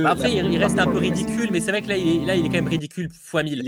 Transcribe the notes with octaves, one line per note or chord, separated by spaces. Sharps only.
D#2 D3 F#3 A#3
A3
D2 C3 F#3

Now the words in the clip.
Bah, après, il, reste un peu ridicule, mais c'est vrai que là il, est, là, il est quand même ridicule fois mille.